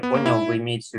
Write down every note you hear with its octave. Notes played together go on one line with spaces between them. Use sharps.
B3
A#3
E4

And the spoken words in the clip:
понял, вы имеете